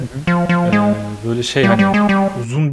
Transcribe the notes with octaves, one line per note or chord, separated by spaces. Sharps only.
F3
F3
G#3
G3
G3
G#3
G3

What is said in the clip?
Hı hı. E, böyle şey hani uzun